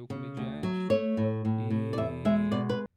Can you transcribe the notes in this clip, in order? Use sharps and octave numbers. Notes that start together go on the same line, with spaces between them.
C#3
D2
F#3
A3 C#5
A2
A2
A2
D5
E2 E5
G#3 E5
B2 D5
B4